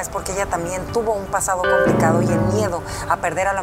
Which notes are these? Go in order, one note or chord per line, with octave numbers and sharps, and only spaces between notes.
G4 C5 D5 G5 F#6 G6
A#2 D3 F#3 G#3 A#3 E4
G#2 F#3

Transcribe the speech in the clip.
es porque ella también tuvo un pasado complicado y el miedo a perder a lo